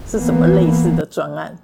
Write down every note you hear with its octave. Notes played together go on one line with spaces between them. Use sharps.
E3 A#3 B3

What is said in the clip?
是什么类似的专案？